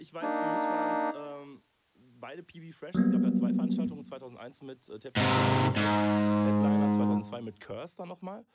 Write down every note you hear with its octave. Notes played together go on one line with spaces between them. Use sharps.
A#3 D4 D#4
F#3 G3 A#3 B3
G#2 C3
G#2